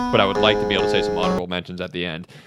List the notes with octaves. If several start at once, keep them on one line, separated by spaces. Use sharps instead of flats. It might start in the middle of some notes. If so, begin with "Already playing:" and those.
Already playing: B3
G#2
G#2
F#3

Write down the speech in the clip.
But I would like to be able to say some honorable mentions at the end.